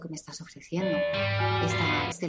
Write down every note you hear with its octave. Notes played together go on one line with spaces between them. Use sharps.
E2 D4 D5
G#2 G3
E2 F#4 G#5 F6
B3 F4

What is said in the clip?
que me estás ofreciendo, esta, este